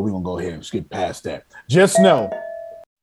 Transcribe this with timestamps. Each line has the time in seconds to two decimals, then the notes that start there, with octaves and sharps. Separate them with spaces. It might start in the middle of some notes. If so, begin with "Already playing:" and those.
1.95 E5
2.32 D#5